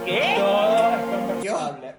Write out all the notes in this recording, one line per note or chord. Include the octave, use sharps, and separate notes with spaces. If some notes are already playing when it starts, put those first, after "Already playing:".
Already playing: F3 A#3 C#4
G5
F5